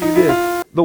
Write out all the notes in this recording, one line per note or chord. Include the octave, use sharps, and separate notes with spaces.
D#4
E4
F4